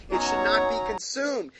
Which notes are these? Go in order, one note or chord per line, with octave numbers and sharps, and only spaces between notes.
F#3 B3 C#4 D#4 C#5 A#5